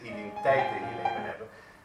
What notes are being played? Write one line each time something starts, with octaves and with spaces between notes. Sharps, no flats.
D#5
G#3 D5
G#5
A#2 G#5
G5
A#2 F5
G5
G#3